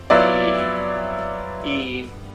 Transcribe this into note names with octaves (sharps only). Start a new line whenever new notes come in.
F#3 B3 E4 F4 D5